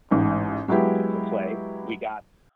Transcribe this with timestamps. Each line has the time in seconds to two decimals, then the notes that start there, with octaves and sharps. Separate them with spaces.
0.11 A1 G#2
0.68 F#3 G#3 B3 E4 G4